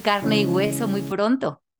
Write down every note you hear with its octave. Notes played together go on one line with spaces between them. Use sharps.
C#3 E3 G#3 C#4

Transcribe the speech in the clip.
carne y hueso muy pronto.